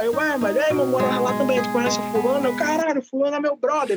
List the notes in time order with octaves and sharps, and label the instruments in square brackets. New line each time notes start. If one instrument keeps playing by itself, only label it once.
[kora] D#4
D#4
B2
G#3
G#3
G#4
G#3
B3
B4